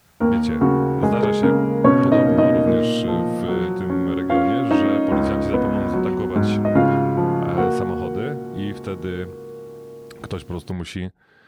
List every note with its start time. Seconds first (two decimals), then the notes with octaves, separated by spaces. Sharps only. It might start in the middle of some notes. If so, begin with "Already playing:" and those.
0.20 D#2 A#3 A#4
0.61 C#3 F#4
1.03 G#3 G#4
1.13 A#4
1.23 G#4
1.43 C#3 A#3 A#4
1.84 B2 C#4 C#5
2.12 D#4 D#5
2.25 A#3
2.38 D#4 D#5
2.67 A#2
3.08 F3
3.48 F#3
3.90 C#4
4.30 C#4 F4 F5
4.71 C#4 D#4 D#5
5.11 C#2
5.54 B3
5.94 F#3
6.36 G#2
6.65 D#5
6.75 C#3 F4 F5
7.17 F3
7.58 A#3 F#4 F#5